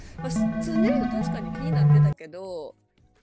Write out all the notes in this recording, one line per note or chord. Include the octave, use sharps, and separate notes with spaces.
E3
A3
A3
A3
B3
A3
E3
E3
D3
D3